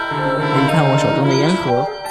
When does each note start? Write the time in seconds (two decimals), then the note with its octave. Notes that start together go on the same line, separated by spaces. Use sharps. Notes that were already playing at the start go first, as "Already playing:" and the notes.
Already playing: E4
0.11 D3
0.25 C#3
0.34 D#3
0.39 D3 E4
0.54 D3
0.68 D3 D#4
0.83 C#3
0.97 D3
1.11 E3
1.25 F3 E4
1.40 F3
1.54 F3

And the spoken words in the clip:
他一看我手中的烟盒，